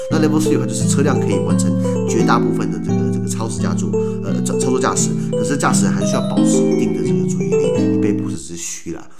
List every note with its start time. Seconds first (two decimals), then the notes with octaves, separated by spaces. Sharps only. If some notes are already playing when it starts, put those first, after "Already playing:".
Already playing: C5
0.11 B2 G3 B3 D#4
0.46 A4
0.81 A2 E3 G3
1.08 G4
1.15 A4
1.32 B4
1.50 A2 F#3 C4 C5
1.85 B4
1.96 A4
2.08 G4
2.19 E3 A3 C4 D#4 F#4
2.89 A2 F#3 B3 G4
3.58 A2 F#3 A3
3.93 A4
4.28 B2 F#3 B3
4.53 A4
4.62 G4
4.97 C3 E3 A3
5.33 B4
5.66 C3 D#3 G3
6.01 D#5
6.13 E5
6.24 D#5
6.37 E3 A3 C4 D#4 C5
6.54 G4
6.71 F#4
7.05 C3 D#3 F#3
7.40 G4
7.52 A4
7.64 B4
7.75 A2 G3 C4 D#4 A4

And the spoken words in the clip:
那 Level Three 的话，就是车辆可以完成绝大部分的这个这个超时驾驶，呃，操操作驾驶。可是驾驶人还是需要保持一定的这个注意力，以备不时之需啦。